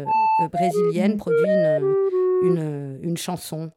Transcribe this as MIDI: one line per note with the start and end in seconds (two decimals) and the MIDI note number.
0.07 0.43 81
0.55 0.70 77
0.73 0.90 68
0.95 1.16 56
1.28 1.44 70
1.47 1.80 75
1.80 2.09 67
2.11 2.52 66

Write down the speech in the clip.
brésilienne produit une une, une chanson.